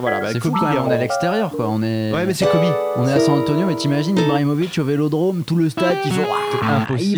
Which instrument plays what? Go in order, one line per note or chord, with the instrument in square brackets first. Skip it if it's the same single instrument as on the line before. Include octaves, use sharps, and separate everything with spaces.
[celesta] F4 A4 D5 F#5 G#6 B6
F6
A5 A#5 D6 E6
A4 D5 D#5 G5
C#5 F5 G5 D6 F6
D4 A#4
[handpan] G#4 D5 [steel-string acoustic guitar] A4 B4 F#5
[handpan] E4 [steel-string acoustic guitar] A#4
[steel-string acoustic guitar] D#4 A4
[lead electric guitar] E4
G4
F#3
G#4
A2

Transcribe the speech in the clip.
Voilà, bah, fou Kobe, quand même, on est à l'extérieur quoi. On est. Ouais, mais c'est Kobe. On est à San Antonio, mais t'imagines Ibrahimovic au vélodrome, tout le stade qui fait Waouh, C'est impossible.